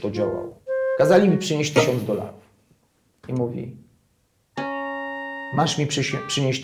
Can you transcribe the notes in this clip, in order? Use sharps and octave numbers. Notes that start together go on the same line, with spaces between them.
F4
C5
C5
F#4
C#4 D4 A#4 D#5 E5
C#4 A#5
G4